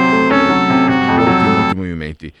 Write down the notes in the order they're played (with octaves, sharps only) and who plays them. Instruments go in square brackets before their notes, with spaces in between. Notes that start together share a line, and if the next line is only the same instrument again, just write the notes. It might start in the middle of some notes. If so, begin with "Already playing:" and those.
Already playing: [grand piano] C3 F#3 [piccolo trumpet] C5
[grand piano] A3
[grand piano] C#4 [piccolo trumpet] A4
[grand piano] F#3
C3
[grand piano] C3 [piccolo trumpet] F#4
[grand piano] F2
[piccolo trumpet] A4
[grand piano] F#3
A3